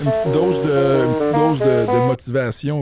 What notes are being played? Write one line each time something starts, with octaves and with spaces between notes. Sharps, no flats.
A3
F#2
F3
D#3
D3
A#3
G#3
B3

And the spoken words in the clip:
Une petite dose de, une petite dose de, de motivation.